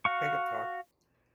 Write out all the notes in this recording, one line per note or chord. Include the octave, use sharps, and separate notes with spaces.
F#4 F5 C#6